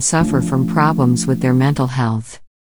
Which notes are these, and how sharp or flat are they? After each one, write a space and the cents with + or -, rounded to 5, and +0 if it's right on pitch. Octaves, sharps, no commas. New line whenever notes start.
F3 -25 A3 +0 D4 -40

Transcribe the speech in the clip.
suffer from problems with their mental health.